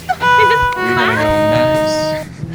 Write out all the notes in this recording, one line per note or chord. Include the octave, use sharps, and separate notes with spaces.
B4
F#4
D#4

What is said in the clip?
We're gonna go nice